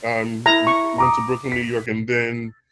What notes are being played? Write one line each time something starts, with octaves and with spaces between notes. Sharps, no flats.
E4 A#5
C#6
A#5 D6 D#6
B6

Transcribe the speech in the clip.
Um, it went to Brooklyn, New York, and then